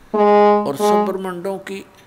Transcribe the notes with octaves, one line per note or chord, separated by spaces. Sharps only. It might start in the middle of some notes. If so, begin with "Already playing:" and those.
G#3
G#3